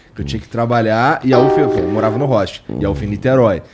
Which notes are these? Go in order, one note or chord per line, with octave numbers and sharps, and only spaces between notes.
D#4 F#4 G4